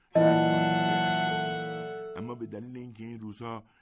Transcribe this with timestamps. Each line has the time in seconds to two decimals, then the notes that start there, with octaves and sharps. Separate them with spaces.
0.15 A#2 E3 F#3 D#5 E5 F#5 A5
1.30 A4